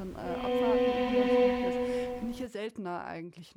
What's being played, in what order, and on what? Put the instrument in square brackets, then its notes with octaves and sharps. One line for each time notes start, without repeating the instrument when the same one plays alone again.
[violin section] B3 C4